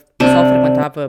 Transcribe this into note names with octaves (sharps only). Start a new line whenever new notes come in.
C3 D4